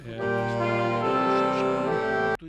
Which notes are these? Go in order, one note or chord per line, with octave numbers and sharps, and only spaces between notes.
A#2 G3 G4
F4
C3 E3 G3 A4
A2 E3 A3 G4